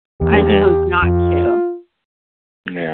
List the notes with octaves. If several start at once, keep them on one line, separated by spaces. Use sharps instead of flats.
E2 G4
F2 F4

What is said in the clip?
I Mhm. chose not to Yeah.